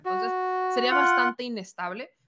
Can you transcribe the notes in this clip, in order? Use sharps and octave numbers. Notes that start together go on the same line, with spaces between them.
F#4
F4 F#5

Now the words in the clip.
Entonces sería bastante inestable.